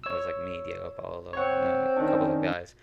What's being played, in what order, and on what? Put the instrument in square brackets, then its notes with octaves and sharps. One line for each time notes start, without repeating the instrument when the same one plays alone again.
[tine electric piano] C#5 E6
[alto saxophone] C4 [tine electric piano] C#5 F#5
[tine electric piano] D#3 C#4 D4